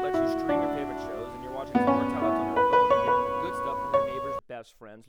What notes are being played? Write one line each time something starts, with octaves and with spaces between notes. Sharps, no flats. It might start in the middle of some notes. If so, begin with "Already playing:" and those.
Already playing: F#4
E4
D4
B3
C#4
E4
B4
B4
C#5
B4
C#5